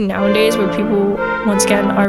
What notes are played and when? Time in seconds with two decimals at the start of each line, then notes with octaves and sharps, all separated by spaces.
0.16 F3 A3 D4 C5 D5
1.20 A#4 C5
1.55 E3 G3 C4 A4 B4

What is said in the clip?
nowadays where people once again are